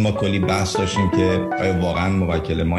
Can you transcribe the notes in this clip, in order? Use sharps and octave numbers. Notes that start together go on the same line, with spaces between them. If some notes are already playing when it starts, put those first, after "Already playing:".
C#5
F#4
A4
B5
E4
D5
F#5
C#6
G4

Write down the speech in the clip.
ما کلی بحث داشتیم که آیا واقعا موکل ما